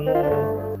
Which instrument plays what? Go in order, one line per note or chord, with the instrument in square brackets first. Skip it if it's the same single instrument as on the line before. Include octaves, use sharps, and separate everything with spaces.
[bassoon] C4
F4
D4
A3